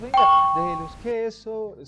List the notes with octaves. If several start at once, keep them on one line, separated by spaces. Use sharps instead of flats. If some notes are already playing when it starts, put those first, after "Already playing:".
G5 C#6